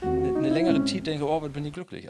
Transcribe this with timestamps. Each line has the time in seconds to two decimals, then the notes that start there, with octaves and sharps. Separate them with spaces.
0.01 E2 D#3 A3 C4 F#4
0.18 F#4
0.35 D#4
0.51 E4
0.68 A2 G#3 C4 C#4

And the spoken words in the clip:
eine ne längere Zeit denke, oh, was bin ich glücklich.